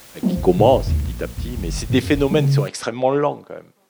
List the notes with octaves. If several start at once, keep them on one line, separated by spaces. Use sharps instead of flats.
F3
G#1
G#2
F#1
D2
A#1
G#1
G1
D1
F#2
D#1
C#3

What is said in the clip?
qui commence petit à petit, mais c'est des phénomènes qui sont extrêmement lents quand même,